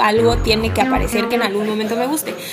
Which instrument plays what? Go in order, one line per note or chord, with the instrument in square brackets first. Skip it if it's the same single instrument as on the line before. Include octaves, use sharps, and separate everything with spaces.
[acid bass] A2
F1
C#2
F#2
C4
G#1
A#3
A#3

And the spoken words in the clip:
algo tiene que aparecer que en algún momento me guste.